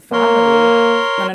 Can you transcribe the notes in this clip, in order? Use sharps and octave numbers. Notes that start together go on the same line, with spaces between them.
A#3 A#4 C#5 C6